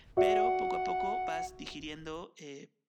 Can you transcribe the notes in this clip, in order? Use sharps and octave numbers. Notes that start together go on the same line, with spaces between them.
F#4 D5 E5 F#5